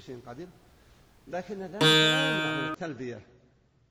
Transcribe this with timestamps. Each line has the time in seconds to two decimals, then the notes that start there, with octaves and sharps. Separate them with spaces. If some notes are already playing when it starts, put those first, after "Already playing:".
1.81 D#3